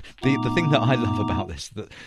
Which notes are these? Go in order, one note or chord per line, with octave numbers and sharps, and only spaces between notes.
A#2 A3 B3 D#4 A#5 D6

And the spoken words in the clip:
the the thing that I love about this that